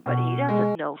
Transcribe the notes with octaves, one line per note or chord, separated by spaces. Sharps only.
B2
G#3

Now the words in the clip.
but he doesn't know